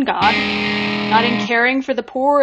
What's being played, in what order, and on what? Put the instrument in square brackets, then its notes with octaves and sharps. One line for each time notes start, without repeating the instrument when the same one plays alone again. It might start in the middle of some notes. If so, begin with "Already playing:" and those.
[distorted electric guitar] G#3 D4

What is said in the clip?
God, not in caring for the poor